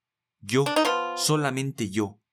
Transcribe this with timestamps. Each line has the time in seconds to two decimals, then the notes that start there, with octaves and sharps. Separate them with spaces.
0.66 D4
0.76 D#4
0.85 F3 B3 F4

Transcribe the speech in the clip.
Yo, solamente yo.